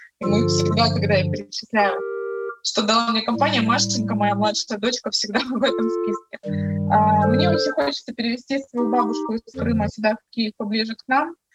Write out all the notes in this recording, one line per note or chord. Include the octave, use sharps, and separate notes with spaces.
G2 D3 F3 F4 A4
G4 A#4
A2 G3
F4 A4
G2 D#3 G3
A4 C5
D#4 G4
F2 D3 F3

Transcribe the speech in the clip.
И мы всегда, когда я перечисляю, что дала мне компания, Машенька, моя младшая дочка, всегда в этом списке. А, мне очень хочется перевести свою бабушку из Крыма сюда, в Киев, поближе к нам,